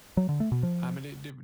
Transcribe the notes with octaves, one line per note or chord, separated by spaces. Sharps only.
F#3
D3
A3
B2
F3